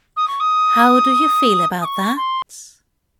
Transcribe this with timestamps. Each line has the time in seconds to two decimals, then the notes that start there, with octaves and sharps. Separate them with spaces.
0.16 D#6
0.28 C#6
0.40 D#6
1.81 D#6
1.84 C#6
2.16 C6